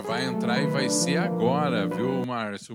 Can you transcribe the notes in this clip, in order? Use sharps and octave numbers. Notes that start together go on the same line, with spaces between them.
G#4
F#3 A4
A3
D#3 B4
D4
F3
A#3
A#2
D4
F#3 B4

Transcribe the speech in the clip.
vai entrar e vai ser agora, viu, Márcio?